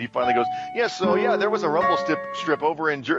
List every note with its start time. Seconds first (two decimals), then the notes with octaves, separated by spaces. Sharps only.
0.22 F#5
1.04 G#3 F#4
1.81 C#5 F5 C#6 A#6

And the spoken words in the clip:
he finally goes, "Yes, so yeah, there was a rumble strip strip over in Jer-"